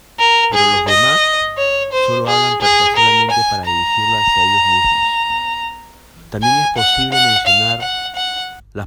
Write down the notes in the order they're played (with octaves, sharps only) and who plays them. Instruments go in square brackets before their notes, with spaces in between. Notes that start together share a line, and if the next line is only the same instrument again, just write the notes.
[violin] A#4
G#4
D#5
C#5
C5
G#4
G#4
A#4
G#5
A#5
G#5
F#5
F#5
F5
F#5
F#5